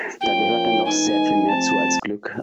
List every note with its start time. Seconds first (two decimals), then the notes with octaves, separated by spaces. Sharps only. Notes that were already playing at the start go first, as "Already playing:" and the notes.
0.21 F3 A#3 C#4 F4 G5
0.84 A2 E3 G#3 B3 D#4 G#5
1.49 F3 A3 C4 A5